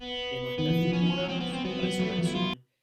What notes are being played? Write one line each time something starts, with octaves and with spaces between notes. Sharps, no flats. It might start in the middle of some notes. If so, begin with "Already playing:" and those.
Already playing: B3
D#3 B3
E3
F3
C#4
C4
B3
C4
F#3 B3
F#3
F#3 A3
B3
F3
E4
F#3 F4